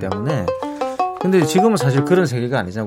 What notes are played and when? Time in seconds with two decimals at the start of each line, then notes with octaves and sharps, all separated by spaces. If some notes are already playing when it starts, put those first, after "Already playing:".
0.11 G#3
0.29 C5
0.48 C5
0.62 D4
0.81 C4
0.99 F#4
1.21 G#4
1.42 D#3
1.58 F#5
1.80 B3
1.97 D3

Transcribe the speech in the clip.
때문에 근데 지금은 사실 그런 세계가 아니잖아.